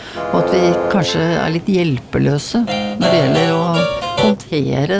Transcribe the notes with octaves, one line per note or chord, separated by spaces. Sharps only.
E3 G#3 F4
F2
A4 C5
G#2 F5 G5
C3 D#3 D4 E4 F#4 G4
G4 A4 B4 C#5 F#5 G5
A#4 C#5 D5
F4 C5
D4 G4 A4 B4 C#5 D5